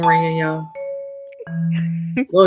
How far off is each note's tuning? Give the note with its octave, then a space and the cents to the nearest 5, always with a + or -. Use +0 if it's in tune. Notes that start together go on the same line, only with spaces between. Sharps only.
A5 -5
C#5 +0
E3 +20